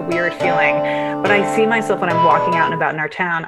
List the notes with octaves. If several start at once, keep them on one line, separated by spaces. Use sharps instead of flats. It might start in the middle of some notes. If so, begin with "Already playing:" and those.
Already playing: D3 A3 C4
E4
D3 A3 C4 D4
D3 A3 C4
B2 G#3 B3 E4
D4
E4